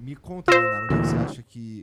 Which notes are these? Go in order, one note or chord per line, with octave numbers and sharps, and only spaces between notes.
F4 C5 E6 A#6 E7
D2 A#2 E3